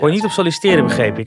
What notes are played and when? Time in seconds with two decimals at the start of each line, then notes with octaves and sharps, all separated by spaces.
0.21 A5
0.24 A#5
0.68 F2 E3 A3 C4 A5
0.90 D5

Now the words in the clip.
Kon je niet op solliciteren, begreep ik.